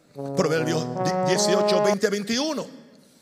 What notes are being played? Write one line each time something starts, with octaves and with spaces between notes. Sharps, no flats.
C#3
B2
F#3
G#3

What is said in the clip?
Proverbios 18, 20, 21